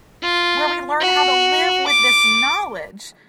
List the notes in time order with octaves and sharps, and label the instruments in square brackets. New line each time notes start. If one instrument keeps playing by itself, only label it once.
[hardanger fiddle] F4
F#4
D6